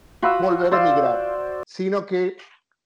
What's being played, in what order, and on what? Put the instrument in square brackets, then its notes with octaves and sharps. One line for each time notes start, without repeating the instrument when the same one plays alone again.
[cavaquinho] F4 F#5 B5 [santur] F#4 E5
[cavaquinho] F4 F5 [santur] C5 D5 E5